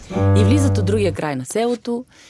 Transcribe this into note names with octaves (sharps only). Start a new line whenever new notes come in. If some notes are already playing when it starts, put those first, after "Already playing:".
G2